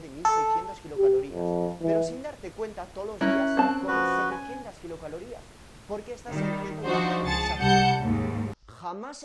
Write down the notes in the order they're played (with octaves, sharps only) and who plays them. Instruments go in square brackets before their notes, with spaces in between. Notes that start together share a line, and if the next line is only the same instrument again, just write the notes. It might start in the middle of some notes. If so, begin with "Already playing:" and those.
[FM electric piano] A4
[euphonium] G4
F2
E3
[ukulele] C#4 A#4 [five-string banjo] E4 [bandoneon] F#6
[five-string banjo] C4 A5
[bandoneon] F3 F#4 B4
G#5
[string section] D#3 G3
F3 D4 D#4 F#4 C5
C#2 G#4 A5 A6 C#7
C2 G3 F#5 A5 G6 C#7
D#2 G#2